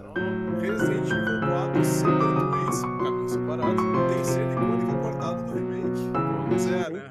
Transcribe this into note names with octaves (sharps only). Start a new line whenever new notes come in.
A2 F#3 G6
A2 F3
F6
C3 D#3 F#3 F#6
A2 F3 G6
F#6
C#3 F3 E6
C3 D#3 F#3
C3 D#3 F#3 D#6
D6
C#3 F#3 D#6
D6
B2 F#3 C#6
C#6
B2 F#3 C6
B2 F#3
A2 F#3 B5
C#6
C3 F3 C6
C3 F3
A#2 F#3 D6
C#3 F3
A#2 F3 D#6
B2 F#3
B2 F#3
C#3 E3 E6
A#2
F#3